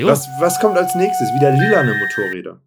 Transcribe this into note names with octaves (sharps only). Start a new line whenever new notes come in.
F#5
G6 A6 A#6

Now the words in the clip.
Was, was kommt als nächstes? Wieder lilane Motorräder.